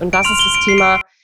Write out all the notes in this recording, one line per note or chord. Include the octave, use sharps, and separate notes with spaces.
D7
C6 F6 F7
G7
D7
C7
D7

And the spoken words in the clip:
Und das ist das Thema